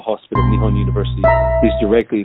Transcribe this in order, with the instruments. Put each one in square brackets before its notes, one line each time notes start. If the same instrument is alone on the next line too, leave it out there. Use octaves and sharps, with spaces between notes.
[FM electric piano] B1 B2 [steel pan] C6
[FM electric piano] B1 [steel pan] E5 A#5